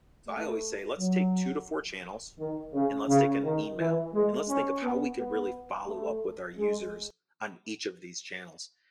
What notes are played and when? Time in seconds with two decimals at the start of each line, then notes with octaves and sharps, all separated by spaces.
0.29 A3
0.99 F#3
2.39 D#3
2.74 C#3
3.08 C#3
3.44 D#3
3.79 E3
4.14 G#3
4.49 C#4
4.83 B3
5.18 B3
5.88 A3
6.58 G#3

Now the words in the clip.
So i always say let's take two to four channels and let's take an email and let's think of how we can really follow up with our users on each of these channels.